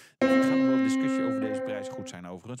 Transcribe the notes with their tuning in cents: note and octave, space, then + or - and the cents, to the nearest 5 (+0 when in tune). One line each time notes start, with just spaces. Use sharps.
C4 +20
C4 -15